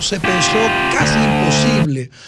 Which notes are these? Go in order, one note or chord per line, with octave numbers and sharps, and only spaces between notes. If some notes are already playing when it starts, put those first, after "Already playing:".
F4 G4
D2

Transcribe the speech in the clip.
se pensó casi imposible